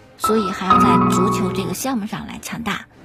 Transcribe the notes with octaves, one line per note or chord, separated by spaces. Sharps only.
E6
B1 B2 G#3 D#6
B5
C#6